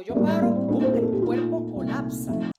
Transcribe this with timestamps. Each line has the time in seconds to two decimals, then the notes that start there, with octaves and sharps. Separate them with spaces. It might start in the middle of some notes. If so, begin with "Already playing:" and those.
0.10 A3
0.14 A2 G3 A#3 D4
0.28 A3
0.42 A#3
0.55 C4
0.68 A#2 A3 C4 D4 D#4
0.83 C5
0.92 A#4
1.02 A4
1.13 G4
1.22 A#2 A3 D#4 F4
1.75 C2 A#2 A3 D#4
2.29 F3 A3 C4 D#4